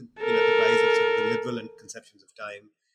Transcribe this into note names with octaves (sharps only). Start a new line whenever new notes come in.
A4 A#4